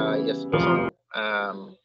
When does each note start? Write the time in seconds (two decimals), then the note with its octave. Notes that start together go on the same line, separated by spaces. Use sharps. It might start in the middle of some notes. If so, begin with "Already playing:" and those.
Already playing: C#3 E3 G3 B3 E4
0.54 F1 F2 C3 E3 F3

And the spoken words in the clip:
e a situação